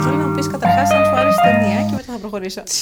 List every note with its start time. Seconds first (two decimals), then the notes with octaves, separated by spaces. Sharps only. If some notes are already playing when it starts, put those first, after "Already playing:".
Already playing: G2 D#3 G3
0.64 G2 F3 F5
0.91 D#5
1.17 D#5
1.38 F5
1.44 G#2 F3 D#5